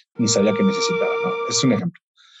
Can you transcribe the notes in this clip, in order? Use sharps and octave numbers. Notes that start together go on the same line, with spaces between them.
A#4 D6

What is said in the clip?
ni sabía que necesitaba, ¿no? Es un ejemplo.